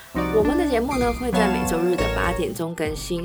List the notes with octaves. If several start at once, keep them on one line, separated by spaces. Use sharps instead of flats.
C2 F3 D#4 F#4 D5
D4
A#1 D#6 C7 D7
F#3 B3 C#5 F5 A5 E7
A1 A#4 C#5 A#6 E7